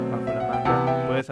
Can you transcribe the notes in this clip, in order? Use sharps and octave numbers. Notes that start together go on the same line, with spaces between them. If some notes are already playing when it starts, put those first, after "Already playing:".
Already playing: B2 F#3 A3 C4
E5
F#5
G5
C3 E3 B3 F#5 A5
E5 G5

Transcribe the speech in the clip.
bajo la manga. ¿Puedes